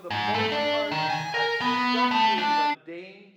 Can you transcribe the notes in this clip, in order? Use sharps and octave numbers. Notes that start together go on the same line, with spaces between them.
G#2
A3
D4
D#3
G#5
A#4
B3
A3
D4